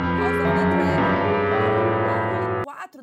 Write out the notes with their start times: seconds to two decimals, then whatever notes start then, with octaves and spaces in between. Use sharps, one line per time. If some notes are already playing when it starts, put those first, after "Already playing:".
Already playing: F2 B4
0.18 G#4
0.45 F#2 E5
0.71 F4
0.89 F#2
0.98 G2 B4
1.25 G#4
1.51 A2 E5
1.78 F4
2.05 B4
2.31 F#4